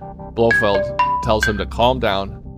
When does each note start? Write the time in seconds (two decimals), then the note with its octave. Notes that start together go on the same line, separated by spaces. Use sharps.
0.51 G#6
0.75 D5
0.99 B5
1.43 G6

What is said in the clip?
Blofeld tells him to calm down